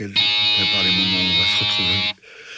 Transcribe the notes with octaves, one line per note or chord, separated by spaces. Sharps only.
D#4 G#4